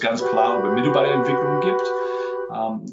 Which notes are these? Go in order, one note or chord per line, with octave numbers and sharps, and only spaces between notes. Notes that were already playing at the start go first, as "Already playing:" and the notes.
F#4 G4 B4 B5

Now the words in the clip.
ganz klar über Mitarbeiterentwicklung gibt. Ähm,